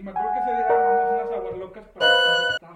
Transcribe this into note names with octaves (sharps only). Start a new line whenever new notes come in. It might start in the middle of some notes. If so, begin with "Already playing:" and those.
F#5 G#5
A#4 D5 A#5
B4 C5 D#5 F5 F#6